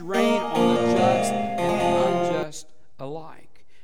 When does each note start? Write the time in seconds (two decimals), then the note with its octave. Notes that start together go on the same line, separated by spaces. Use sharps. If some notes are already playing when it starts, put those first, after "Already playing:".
0.14 A#3 D#4 F5
0.28 A#5
0.42 G#5
0.55 F3 A#3 F5
0.76 A#2
0.97 G#2 C3
1.58 F3
1.67 G#3 G#5
1.79 C3 F3 F5
1.93 C5
2.06 F4
2.20 F4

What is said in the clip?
rain on the just and the unjust alike.